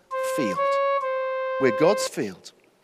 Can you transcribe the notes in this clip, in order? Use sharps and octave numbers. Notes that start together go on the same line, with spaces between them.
C5
C#5
C5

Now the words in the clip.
field. We're God's field.